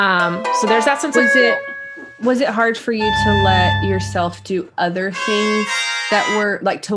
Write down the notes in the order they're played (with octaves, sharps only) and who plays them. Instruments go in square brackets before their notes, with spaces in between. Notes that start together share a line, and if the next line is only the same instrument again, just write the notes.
[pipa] C5 E5
C4 B4 G5
A3 D4 F5
[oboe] C#5
[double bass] C#2 G2 [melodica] A5
[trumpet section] C5 C#5
G#4 A#4 C5 F5 A#5
G#3 C4 G#4 B5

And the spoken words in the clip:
Um, so there's that sense was of it was it hard for you to let yourself do other things that were like to